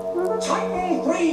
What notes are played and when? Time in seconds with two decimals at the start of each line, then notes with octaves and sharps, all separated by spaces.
0.14 F4
0.21 F#4
0.28 A4